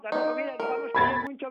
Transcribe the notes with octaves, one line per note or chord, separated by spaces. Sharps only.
D#4
A#4
B5 G#6 A6